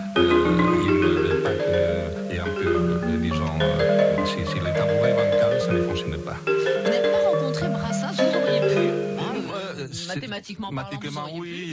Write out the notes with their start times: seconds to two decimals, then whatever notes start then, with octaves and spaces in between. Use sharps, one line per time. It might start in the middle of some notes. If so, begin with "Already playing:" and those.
Already playing: G3
0.16 C4 F4 G#4
0.30 D4 F4
0.45 F3 D#4
0.59 D4
0.68 F4
0.73 D4 D#4
0.88 D#4 G4
1.02 D#3 F4 G#4
1.17 G4 A#4
1.30 C4 G4 A#4
1.45 G#4 C5
1.59 D3 A#4 D5
1.74 G#4 C5
1.88 G3
2.16 G3
2.45 D4 G#4
2.56 G4
2.67 F4 G#4
2.75 F3
3.03 A#3
3.31 D#3
3.60 G3 G#4 C5
3.79 A#4 D5
3.89 G3
3.99 C5 D#5
4.18 D4
4.47 D#3
4.65 D#5
4.75 G3 A#4 D5
4.89 A#4 D5
5.03 G3 C5 D#5
5.18 A#4 D5
5.32 D4 A#4 D5
5.51 G#4 C5
5.61 F3
5.70 F4 G#4
5.89 D4
6.18 D#3
6.47 D4 G4 A#4
6.66 G#4 C5
6.76 G3
6.85 A#4 D5
7.04 D4 A#4 D5
7.33 D#3
7.61 G3
7.90 G3
8.19 C4 C5 D#5
8.33 A#4 D5
8.47 D3 G#4 C5
8.62 G4 A#4
8.76 G3 F4 G#4
9.05 G3
9.34 C4